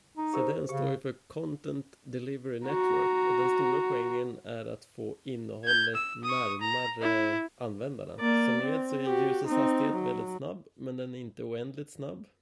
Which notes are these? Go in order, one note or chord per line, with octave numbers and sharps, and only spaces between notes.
D#4
G4 A#4 C5
C#3 G4
F#4 A#5
G6 G#6
E6
C#6 D#6
A#5
E4
A#3 D5
C4
F#4 G4
C4 D#4
F#3